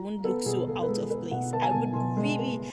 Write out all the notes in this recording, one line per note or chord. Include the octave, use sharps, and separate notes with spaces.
B3 A4
B2 G#4
B2 A4
B4
G#3 A4
B3 B4
B2 F#5
B3 A5
G#5
B2 A5
B2
G#3
B3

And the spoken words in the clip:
won't look so out of place. I would really